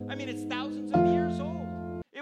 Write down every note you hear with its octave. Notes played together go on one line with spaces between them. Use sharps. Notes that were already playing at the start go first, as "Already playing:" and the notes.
Already playing: G#2 B3
F2 F3 A3 F4